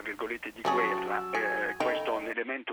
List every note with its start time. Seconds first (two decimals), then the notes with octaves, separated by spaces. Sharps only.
0.65 F#3 G3 C#4 G#4 A5
1.07 E6
1.35 G#4 G#5
1.80 D#4 A4 G5